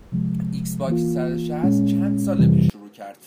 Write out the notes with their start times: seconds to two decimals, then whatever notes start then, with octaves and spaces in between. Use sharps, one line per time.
0.12 C3 F3 G#3
0.88 E3 A#3 F4
1.64 A#2 G#3 C#4
2.39 F2 C3 E3 G3